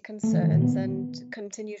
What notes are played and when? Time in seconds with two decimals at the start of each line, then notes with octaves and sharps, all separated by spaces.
0.23 A3
0.33 E3
0.42 D#3
0.52 A#2
0.61 B3